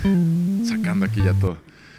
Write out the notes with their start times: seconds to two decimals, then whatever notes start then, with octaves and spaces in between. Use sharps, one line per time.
0.05 G3
0.14 F3
0.23 E3
0.36 F3
0.48 G3
0.59 A#3
0.72 A3
0.83 F3
0.96 G3
1.07 A2
1.20 G2